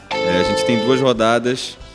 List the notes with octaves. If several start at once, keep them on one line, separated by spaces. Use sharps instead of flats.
G#1 A4 C5 A5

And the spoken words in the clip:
É, a gente tem duas rodadas